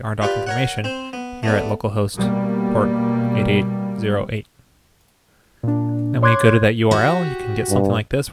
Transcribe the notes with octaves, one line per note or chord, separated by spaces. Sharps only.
F4 G4 B4 D5
A#4 C#5 F#5
C4 C5
B3
A3 B3 D5
B2 G3 A#3
A#2 D4
C#5 C6 D6 F#6 G#6
F#4 G4
G2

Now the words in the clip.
RDoc information here at localhost port 8808. Then when you go to that URL, you can get something like this